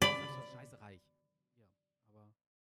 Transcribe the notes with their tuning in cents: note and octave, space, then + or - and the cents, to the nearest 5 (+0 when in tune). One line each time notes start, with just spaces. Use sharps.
D5 +0 B5 +20